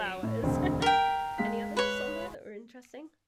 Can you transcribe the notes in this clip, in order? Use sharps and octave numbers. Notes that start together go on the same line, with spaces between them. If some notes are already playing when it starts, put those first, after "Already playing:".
A2
E1 D2 C4
A#4 G5 B6
G#3 F5 B6
B4 C#5